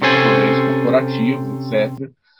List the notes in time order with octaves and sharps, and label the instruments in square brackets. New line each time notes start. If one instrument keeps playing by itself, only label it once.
[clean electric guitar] C3 C#4 A4 C5 G#5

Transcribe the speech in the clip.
os poderes corporativos, etc.,